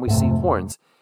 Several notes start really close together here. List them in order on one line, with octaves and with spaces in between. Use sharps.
G#2 A3 C3 F2